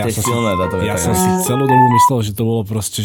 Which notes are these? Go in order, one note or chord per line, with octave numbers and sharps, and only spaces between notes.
C6
A#4
F#3
G#4
A5
B5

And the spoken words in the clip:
Ja som, si, silné veta ja som si celú dobu myslel, že to bolo proste,